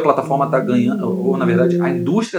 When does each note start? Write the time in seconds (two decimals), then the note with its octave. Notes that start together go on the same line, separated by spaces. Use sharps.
0.23 D#3
0.61 G#3
0.98 F#3
1.37 F3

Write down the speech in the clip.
plataforma está ganhando, ou na verdade a indústria